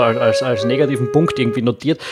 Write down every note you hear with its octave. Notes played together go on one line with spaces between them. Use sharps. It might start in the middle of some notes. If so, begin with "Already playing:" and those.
Already playing: C#5
G4
G#4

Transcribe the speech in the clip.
als, als, als negativen Punkt irgendwie notiert.